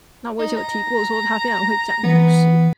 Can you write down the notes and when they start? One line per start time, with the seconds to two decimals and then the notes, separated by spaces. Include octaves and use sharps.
0.39 D#4
0.57 A#5
2.03 E3 B3